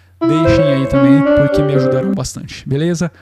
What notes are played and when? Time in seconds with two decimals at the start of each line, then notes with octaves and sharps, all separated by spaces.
0.22 E4
0.44 C5
0.57 C#5
0.94 C#4
1.25 D4
1.53 G4
1.74 C4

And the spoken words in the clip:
deixem aí também porque me ajudarão bastante, beleza?